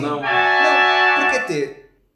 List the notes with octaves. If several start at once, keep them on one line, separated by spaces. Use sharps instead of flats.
F#4 D5 E5 G#5 A5